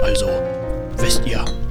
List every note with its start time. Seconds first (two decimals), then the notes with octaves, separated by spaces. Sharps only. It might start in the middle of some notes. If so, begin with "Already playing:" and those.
Already playing: C5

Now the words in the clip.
Also, wisst ihr,